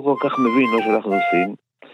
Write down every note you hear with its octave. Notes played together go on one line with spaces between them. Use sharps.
C6
D6
C6
C6
G5
F5